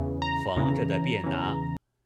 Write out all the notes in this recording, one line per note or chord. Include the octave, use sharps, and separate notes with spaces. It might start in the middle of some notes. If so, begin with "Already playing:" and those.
Already playing: E2 C#3 E3
A#5
E2 C#3 E3
E2 C#3 E3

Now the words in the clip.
缝着的便拿。